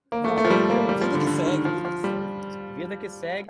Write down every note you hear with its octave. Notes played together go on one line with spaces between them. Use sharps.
A#3
A3
A3
F3
G3
A#3
G3
F3
D3
D3
D#3
F3
F3
G3